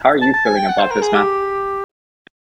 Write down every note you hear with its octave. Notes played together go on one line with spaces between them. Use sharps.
A5
A5
G#5
G5
F#5
C5
A#4
G#4
G4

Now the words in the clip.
How are you feeling about this, man?